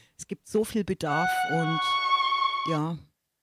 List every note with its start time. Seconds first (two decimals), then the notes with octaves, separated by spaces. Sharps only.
1.07 F#5
1.65 C#6